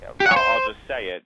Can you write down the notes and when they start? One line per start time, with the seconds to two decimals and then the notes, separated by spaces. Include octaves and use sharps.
0.20 G4
0.26 F#5
0.31 C#5
0.36 C5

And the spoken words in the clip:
I'll, I'll just say it.